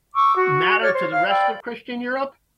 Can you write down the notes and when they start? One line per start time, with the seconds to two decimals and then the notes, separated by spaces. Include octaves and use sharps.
0.14 C#6 D6 E6
0.35 F#4
0.82 C#5 D5 C#6 F6
0.94 C5
1.11 F5 F6
1.29 D5 G5 B5 E6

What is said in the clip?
matter to the rest of Christian Europe?